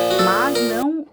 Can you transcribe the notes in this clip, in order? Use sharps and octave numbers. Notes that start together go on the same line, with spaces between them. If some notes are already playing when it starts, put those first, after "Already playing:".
Already playing: A#2 F3
F#4
A4
A#4